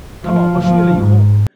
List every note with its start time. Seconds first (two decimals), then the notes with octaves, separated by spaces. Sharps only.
0.24 F3
0.59 F3
0.94 G#2